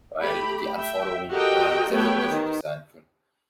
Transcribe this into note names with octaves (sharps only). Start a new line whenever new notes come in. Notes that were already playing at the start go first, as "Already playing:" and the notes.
A3 G4 B5
E5 G5
F#4 G4 A4 A#4 D#5 G5
A3 B3 G4 B4 C#5 G5
D#3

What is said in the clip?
weil die Anforderungen äh, sehr, sehr unterschiedlich sein können.